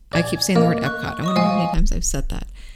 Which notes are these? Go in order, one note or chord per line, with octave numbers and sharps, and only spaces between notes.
D5 G#5
A#3 D#5
C#6 F#6
D#5 C#6 D#6
F3 D#5 F5 G#5